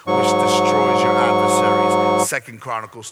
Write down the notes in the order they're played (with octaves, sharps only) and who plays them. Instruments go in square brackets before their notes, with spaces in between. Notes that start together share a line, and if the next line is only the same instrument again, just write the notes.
[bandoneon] G#2 F#3 C#6